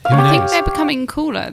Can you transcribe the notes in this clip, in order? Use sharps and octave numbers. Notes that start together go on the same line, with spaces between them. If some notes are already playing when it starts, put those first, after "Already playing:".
F5
C#5
G4